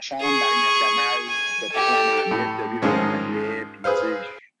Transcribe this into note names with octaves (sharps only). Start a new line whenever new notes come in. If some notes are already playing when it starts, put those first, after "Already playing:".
G#4 C#6
G#5
G4 A4
A2
G#2 D#3 F3 G#3 C#4
G#4 B4 C5 F5